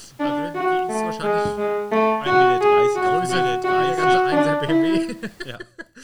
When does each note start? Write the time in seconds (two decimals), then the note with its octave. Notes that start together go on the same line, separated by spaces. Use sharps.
0.20 D4
0.55 F#4
0.89 A3
1.23 G#3
1.58 G#3
1.91 A3
2.26 F#4
2.61 G#4
2.95 F#4
3.30 F#4
3.64 F#4
3.98 F#4
4.32 D4
4.67 E4